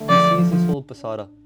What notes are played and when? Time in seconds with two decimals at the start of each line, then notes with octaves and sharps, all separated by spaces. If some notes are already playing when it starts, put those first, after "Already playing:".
Already playing: D3 A3
0.09 F3 D5
0.38 F3
0.52 F3